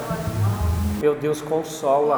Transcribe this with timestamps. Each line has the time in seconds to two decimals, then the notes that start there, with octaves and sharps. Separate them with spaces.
0.10 E3
0.27 G#2
0.43 G3
0.60 E2
0.77 G#3